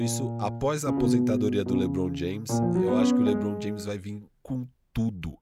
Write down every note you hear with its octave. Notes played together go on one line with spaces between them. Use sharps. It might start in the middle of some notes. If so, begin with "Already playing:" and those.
Already playing: A#2
C#3
B2
B2
C#3
A#2
F3
F#3
B3
C#4
B3
G#3